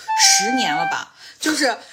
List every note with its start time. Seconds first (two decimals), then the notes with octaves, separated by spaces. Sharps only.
0.09 A5
0.23 G5
0.68 F#5
0.80 G5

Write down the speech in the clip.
十年了吧，就是